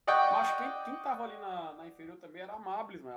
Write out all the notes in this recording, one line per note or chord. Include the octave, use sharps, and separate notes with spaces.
D5 D#5 F#5 G5 C#6